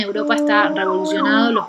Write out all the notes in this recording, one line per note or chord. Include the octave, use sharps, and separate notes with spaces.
D4
D#4
C#4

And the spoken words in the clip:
Europa está revolucionado los